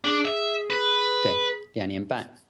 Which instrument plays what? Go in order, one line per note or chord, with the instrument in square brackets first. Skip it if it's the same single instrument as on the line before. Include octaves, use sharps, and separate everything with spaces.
[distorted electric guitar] D4 [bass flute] G#4
[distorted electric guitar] E5
B4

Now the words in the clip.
对，两年半。